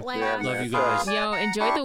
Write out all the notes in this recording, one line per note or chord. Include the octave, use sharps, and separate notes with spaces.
F#4 G5
F#5
F4 G#4 B4 F5
D5 G#5
F#5 A#5
D4 E4 G4 C#6